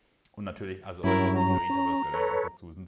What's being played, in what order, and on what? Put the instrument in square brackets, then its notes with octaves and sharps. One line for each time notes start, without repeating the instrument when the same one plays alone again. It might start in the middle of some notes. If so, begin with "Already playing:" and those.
[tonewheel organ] G2 F#3 C#4 [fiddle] E4 A#4
[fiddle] A#5
[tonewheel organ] C#4
A4 B4 C#5